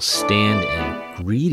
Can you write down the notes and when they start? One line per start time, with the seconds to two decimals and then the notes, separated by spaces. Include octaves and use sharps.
0.13 A2 E3 A3 D4 D5
0.45 E3 A3 C4
0.76 C3 E3 G#3 B3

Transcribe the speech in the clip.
stand and greet